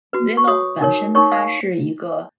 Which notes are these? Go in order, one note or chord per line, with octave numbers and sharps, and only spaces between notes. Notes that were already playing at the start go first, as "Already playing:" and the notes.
F#4 B4
C#6
F#4 C#5 D#6
D#4 A#4 C#5
D#4 A#4 C#5 C#6
F5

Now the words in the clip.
Zillow 本身它是一个。